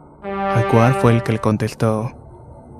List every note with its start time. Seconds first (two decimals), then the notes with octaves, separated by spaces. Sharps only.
0.24 G3